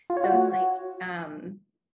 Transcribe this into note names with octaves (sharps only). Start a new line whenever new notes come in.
F4
C#5
F#4